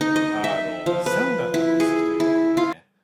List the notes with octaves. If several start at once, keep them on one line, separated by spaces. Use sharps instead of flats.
D#4
D#5
E5
F3
B4
E4
G#4
E4
F4